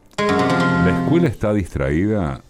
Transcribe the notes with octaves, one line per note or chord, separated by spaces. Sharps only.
G#3
F#2
C3
F3
F3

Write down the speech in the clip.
¿la escuela está distraída?